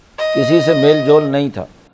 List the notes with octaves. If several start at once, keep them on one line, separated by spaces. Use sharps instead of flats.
D#5